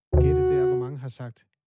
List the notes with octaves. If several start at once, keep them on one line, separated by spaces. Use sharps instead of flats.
D#2 C3 F#4